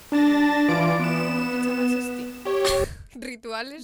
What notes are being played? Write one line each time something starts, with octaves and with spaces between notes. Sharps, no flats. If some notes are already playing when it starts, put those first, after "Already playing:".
D4 A5 A6 A#6
E3 F4 D5 D6 D7
B3 E7
G4 C#5